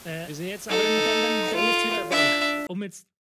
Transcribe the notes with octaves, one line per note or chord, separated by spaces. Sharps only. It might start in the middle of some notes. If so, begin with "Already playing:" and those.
D#4 A4
F4
D4 E5